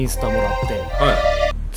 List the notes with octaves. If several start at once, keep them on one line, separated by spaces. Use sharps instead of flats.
C5 G5 A#5
D5 D#5 F5 D6 A6 B6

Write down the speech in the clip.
インスタもらってはい。